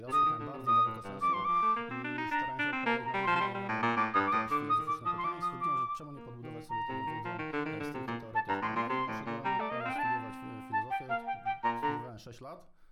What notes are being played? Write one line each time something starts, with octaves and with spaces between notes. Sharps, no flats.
C3
D3 D#6
D#3
D3
C3
A#2 D#6
A2
G2
F2 D6
G2 C6
F3 D6
A3
A#3
C4
D4
D#4
D4 A#5
D4
C4
A#3 A5
A#5
G3
F3 C6
F3
G3
G3
A2
A#2
A2 D6
G2 D#6
D6
A2 D#6
D3 D6
D#6
D#3
D6
F3 D#6
C6
D6
D#6
D6
A#3
D#3
A#5
C3
D#3
F3
D#3
D3
D#3
D3
C3
A#2
A5
G2 A#5
A2 C6
A#2 C6
C3 C6
A2
A#2
G3 A#5
A3 D5
A#3 D#5
F5
C4 G5
D4 A5
C4
A5
G5
A#3 F5
G5
G5
A#2 A#5
D3 A#5